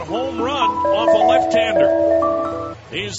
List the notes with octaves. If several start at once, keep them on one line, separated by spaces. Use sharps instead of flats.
E4
E6
A4
D4 E6
D4
B5
B4
E4 D5
E4
E5
A4
F#5
E4 E5
E4
E5
B4
E4 D5
E5
E4
D5
A4 E5
D4 D6
D4
E6
B4